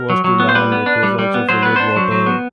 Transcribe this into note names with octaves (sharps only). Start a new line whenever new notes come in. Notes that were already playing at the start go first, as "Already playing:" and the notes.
Already playing: A#4
F#3
F#3
B3
C5
G3 B4
B3
D4
G3
G3
B3
F#3 C5
B3 B4
D4 C5
F#3
F#3
B3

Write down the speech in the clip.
was to land, it was also filled with water,